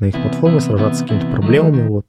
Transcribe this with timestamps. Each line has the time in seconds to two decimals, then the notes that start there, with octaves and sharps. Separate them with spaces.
0.13 C3 E3 B3 E4
0.45 C3 E3 B3 E4
0.77 C3 E3 B3 E4
1.09 C3 E3 B3 E4
1.42 D#3 F#3 A3 D#4
1.74 D#3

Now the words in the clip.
на их платформе, сражаться с какими-то проблемами. Вот.